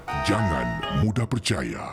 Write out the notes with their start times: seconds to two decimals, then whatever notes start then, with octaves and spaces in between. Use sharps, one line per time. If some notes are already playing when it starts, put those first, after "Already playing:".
0.08 E3 E4 A4 F#5 G5 A#5 D#6
0.37 E5 G#5 A#5 F#6
0.83 F2 G#4 C#5 D#5 F#5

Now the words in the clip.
Jangan mudah percaya.